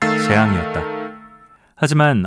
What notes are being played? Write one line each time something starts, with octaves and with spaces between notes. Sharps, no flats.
D#3 A3 F5 E6 A6 C7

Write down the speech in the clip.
재앙이었다. 하지만